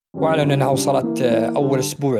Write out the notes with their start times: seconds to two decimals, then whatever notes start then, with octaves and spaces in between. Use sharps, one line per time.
0.14 F2 D3 G3 C#4
0.43 C#2 C#3 G3 D4
0.72 C#2 C#3 G3 D4
1.01 E3 A#3 E4
1.30 E3 A#3 E4
1.58 D3 G3 D4 A4